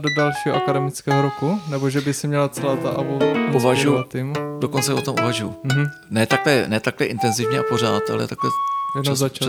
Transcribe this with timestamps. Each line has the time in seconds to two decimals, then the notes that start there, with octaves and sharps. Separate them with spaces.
0.07 B6
0.19 F#5
0.35 G#5
0.54 F#4
1.11 G#4
2.57 C3 E3 C4
3.00 D#3
3.20 D#3 C#4 A4 D#5
3.34 A#3 E4 F#4 D#5
3.53 G#5 A#5
3.87 D5
4.35 D3
4.77 G#4
4.97 G#5
5.17 E4
5.70 F#5
6.31 G4
7.18 G5
7.41 A4
8.39 C#6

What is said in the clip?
do dalšího akademického roku? Nebo že by si měla celá ta AVO inspirovat tým? Dokonce o tom uvažuji. Mm-hmm. Ne, takhle, ne takhle intenzivně a pořád, ale takhle čas, za čas.